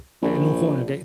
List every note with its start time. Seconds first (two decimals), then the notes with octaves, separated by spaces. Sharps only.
0.22 A#1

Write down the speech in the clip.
en un juego en el que